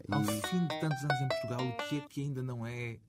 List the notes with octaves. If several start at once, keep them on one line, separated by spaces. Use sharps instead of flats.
F#5
D5
F#4
D#3
G5
F#5
E5
A#3
D4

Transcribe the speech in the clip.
Ao E- fim de tantos anos em Portugal, o que é que ainda não é